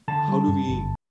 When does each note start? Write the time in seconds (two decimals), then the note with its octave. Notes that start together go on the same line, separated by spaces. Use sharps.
0.08 D3 A5
0.28 G3
0.48 G2
0.68 G1